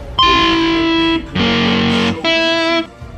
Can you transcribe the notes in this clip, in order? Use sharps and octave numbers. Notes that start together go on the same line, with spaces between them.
E4 C6
F#2 A#3
E4